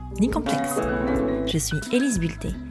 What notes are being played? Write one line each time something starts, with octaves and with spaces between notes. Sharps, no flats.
G3
G#3
A3
A#3
C#3 B3
B3
E3 A3
B3
C4
D2 C#4